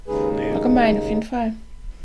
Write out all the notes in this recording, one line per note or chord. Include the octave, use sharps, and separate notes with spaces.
D#2 C#3 G#3 D#4 G#4 B4